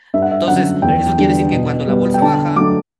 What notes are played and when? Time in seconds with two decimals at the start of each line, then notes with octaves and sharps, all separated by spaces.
0.14 G2 E5
0.22 F#5
0.31 E5
0.48 D3 F#3 C#4 F#5
0.82 E2 G5
1.18 D3 G3 D4
1.52 B2
1.87 G3 B3
2.14 G5
2.22 D3 A5
2.56 F#3 A3 D4 D6